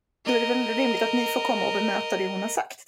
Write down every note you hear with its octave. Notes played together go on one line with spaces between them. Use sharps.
A#4 D#5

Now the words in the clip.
Då är det väl rimligt att ni får komma och bemöta det hon har sagt,